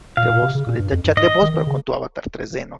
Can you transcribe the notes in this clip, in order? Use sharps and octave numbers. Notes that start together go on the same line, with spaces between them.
A#2 F5
A#2
C3
C#3
A#2
G2
F2
G2
G#2 D#5
D#3
D#3
C#3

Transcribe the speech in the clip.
de voz, de chat de voz, pero con tu avatar 3D, ¿no?